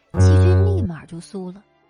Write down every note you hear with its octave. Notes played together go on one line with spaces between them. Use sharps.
F#2